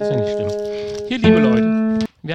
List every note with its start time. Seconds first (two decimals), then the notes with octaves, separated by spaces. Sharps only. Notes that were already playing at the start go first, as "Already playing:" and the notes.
Already playing: G#3
1.24 A3